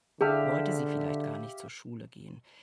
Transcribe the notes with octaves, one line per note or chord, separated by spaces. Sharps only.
D3 G4 G#4 E5 F5 A5